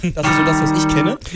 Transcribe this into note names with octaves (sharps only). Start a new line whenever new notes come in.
D#3 G3